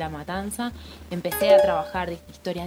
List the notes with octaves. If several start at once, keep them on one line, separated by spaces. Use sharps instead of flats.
G#4
D5
F#4
G#5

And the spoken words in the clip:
La Matanza, empecé a trabajar historias